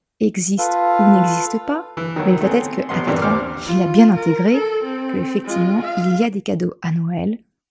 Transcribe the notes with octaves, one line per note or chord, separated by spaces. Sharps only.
F4 A4 B4 F5
E3
D#3 F#3
A3 B3 C4 G#4
A1 B3 C6
G2 A#2 E3 A#3 C4 D4
D#2 C5 D6 F6
F4
A#4
A4
C4
G#3 F4
F5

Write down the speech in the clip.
existe ou n'existe pas, mais le fait est qu'à 4 ans, il a bien intégré qu'effectivement, il y a des cadeaux à Noël,